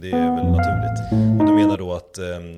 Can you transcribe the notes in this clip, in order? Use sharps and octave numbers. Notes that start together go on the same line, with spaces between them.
B3
F2
F5
A1
A2
D#4